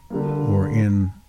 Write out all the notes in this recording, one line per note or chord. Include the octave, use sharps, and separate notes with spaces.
D3 G3 A#3